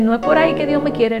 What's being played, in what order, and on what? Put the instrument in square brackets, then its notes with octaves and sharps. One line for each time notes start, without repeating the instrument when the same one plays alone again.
[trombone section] D#2 C#3 [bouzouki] F#4 C#5
[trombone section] E2 A2 D#3 [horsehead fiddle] D4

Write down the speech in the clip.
no es por ahí que Dios me quiere,